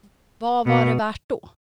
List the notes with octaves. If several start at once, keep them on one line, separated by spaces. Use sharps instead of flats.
B2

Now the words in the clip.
vad var det värt då?